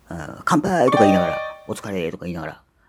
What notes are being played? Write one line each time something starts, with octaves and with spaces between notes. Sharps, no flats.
D5 D#5 G5 C#6